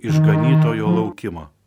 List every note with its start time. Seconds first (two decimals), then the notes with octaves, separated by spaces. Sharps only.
0.09 D#3
0.86 F3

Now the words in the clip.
išganytojo laukimą.